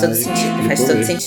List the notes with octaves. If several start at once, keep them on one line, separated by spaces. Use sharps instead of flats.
E3 A3 B3 C4 F4 F#4
B3 F#5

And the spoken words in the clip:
todo sentido, faz todo mesmo, sentido.